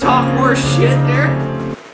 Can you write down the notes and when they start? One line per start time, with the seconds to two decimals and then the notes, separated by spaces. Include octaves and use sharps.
0.02 C#2 C#3 F3 A#3 C#4
0.22 C4
0.43 C#4
0.63 C#2 C#3 F3 A#3 D4
0.84 D#4
1.05 D4
1.25 F2 C3 F3 A3 C#4
1.45 C4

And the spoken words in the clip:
to talk year. more shit there?